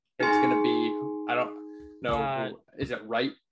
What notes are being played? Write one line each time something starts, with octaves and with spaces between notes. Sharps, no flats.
D#4 G#4 G#5 C6